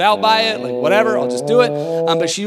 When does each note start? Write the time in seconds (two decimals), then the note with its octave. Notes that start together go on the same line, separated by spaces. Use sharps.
0.11 G2
0.55 B2
1.41 D3
1.84 E3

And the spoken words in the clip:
out by it, like whatever, I'll just do it. Um, but she